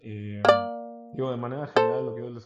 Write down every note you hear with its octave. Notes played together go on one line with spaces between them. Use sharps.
A#3 D5
A4 C5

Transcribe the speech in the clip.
eh, digo, de manera general lo que yo les